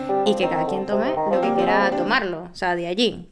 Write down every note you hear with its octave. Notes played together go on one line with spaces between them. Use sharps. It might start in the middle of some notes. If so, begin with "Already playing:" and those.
Already playing: C4 D4
G3
F3
D#3 C4
D#3
D3
C3
C3
D#3
F3 C4
G3 A#3
G3 C4
G#3
F3
G3 D4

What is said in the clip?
y que cada quien tome lo que quiera tomarlo, o sea, de allí.